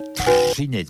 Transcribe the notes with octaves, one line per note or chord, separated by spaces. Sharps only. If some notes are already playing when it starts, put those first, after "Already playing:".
Already playing: D#4 C#5
F#5
C#4 F#4 B4 G#5